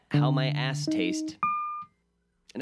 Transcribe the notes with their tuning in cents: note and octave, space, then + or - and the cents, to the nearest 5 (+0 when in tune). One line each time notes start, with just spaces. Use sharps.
D3 -5
D#4 +10
D6 +40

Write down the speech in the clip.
how my ass taste," and